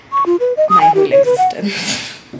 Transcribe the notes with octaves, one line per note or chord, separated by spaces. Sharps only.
C#6
F4
B4
D#5
D#6
G#5
G4
C#5
B4
F#5